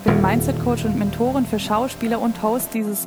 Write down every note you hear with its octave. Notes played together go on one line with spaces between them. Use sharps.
D#1 E2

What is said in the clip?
bin Mindset Coach und Mentorin für Schauspieler und Host dieses